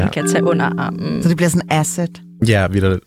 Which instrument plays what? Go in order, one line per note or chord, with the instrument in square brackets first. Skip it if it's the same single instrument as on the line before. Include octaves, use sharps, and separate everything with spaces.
[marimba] F3 D4 G4